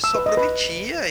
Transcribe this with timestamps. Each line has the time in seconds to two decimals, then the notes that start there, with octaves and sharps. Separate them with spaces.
0.04 E6
0.15 B4
0.26 D#5
0.37 B4